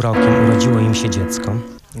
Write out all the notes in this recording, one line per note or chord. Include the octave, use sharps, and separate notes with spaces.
E2 A#2 B3 C#4